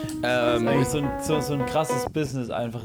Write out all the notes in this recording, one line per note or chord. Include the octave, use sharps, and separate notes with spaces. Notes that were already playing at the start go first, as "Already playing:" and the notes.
Already playing: D#4
D#4
F4
A#3
B3
C#4
B3
B3
B3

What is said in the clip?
Ähm, das ist eigentlich so ein, so, so ein krasses Business einfach.